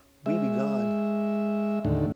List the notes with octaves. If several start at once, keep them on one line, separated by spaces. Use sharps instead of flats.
G#3 E5
D#2 A2 D3